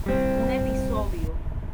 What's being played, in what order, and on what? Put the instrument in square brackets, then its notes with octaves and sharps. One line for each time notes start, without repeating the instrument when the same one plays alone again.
[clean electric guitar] G3 C4